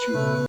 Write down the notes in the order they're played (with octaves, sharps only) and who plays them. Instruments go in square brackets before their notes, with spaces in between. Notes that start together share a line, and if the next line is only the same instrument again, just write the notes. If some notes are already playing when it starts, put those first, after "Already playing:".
Already playing: [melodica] B4
[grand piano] C#3 [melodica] A3
[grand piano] B2